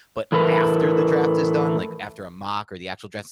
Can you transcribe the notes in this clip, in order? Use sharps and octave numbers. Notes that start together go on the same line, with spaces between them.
A2 E3 A3 E4 A#4 B4